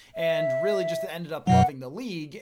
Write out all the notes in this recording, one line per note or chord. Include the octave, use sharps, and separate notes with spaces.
E5
F#2 B2 F#3 F#5